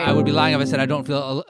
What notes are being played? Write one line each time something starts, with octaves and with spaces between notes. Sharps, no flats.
A2 G3 C4